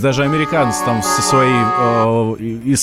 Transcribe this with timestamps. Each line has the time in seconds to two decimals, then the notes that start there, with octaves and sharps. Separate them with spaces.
0.09 D4
0.24 G#4
0.56 F#3 F#4
0.80 F#4
1.04 F#3 G#4
1.28 G#4
1.51 F#4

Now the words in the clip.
Даже американцы там со своей, э, из